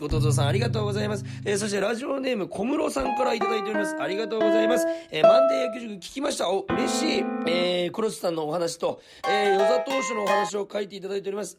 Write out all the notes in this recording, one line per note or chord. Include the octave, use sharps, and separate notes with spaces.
G#2 C3
G#5
G4
D#4
E4
E5
A3 B3 C4
C5 D5 G5 C#6
G5
G#4 A#4 E5 G#5
C5 A#5
A4 D#5 G#5 C6